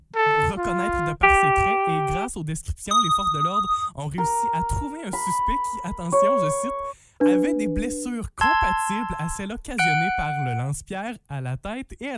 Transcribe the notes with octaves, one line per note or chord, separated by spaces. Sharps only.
A4
F4
G4
D#6
A#4
B5
C#5
D4 B4
A5 C6 E6 G#6
F#5 F#6 D7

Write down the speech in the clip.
reconnaître de par ses traits et grâce aux descriptions, les forces de l'ordre ont réussi à trouver un suspect qui, attention, je cite, avait des blessures compatibles à celles occasionnées par le lance-pierre à la tête et à